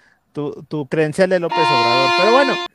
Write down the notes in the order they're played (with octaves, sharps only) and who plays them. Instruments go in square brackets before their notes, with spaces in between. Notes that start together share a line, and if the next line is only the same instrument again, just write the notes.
[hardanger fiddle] F4 [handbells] A#5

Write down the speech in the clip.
tu, tu credencial de López Obrador. Pero bueno,